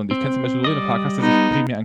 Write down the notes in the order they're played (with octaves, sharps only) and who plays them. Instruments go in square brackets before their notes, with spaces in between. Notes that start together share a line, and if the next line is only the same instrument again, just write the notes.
[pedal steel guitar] C4
G3 D5 D#5
[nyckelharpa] B3 D#4